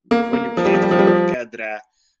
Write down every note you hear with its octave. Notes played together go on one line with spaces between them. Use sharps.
A#3
A#3
F3
G3
F3
G3
F3
G3
F3